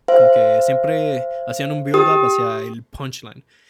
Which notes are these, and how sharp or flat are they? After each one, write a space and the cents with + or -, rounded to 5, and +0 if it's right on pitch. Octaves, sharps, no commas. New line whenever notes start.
C5 +0 F5 -40
G4 +0 D#6 +25